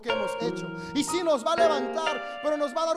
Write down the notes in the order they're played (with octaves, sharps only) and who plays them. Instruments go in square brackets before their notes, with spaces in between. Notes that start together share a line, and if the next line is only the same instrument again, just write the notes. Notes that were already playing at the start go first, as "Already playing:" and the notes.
[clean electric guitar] A#4 [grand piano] C5 C#5
[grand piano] E3 F#3
A#5 D#6
[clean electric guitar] A#3 [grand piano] G4 G#4 C5
[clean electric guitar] D5 F5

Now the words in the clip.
que hemos hecho. Y sí nos va a levantar, pero nos va a dar